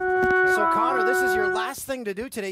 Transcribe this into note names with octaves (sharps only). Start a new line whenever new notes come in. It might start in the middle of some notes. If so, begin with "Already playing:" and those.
Already playing: F#4
E4
F#4